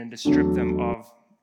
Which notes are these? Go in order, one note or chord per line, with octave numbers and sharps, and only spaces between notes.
E2 D3 F#3 A3 D4